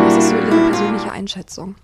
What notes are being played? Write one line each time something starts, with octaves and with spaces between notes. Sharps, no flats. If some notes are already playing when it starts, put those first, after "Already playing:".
Already playing: A#2 G3 A#3 D4 E4 F#4
E4
F4